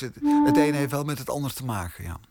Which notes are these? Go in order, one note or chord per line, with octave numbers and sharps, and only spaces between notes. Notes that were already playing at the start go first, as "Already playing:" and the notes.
D4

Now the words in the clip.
Het, het ene heeft wel met het ander te maken, ja.